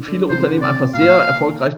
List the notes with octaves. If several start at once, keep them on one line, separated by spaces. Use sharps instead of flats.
D3
C3 C5
D3
C3 D5
A#2 F5
A2
A#2